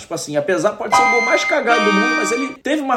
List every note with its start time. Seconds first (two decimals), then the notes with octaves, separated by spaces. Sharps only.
0.92 G5 B5 D#6 C7
1.69 D#4 D6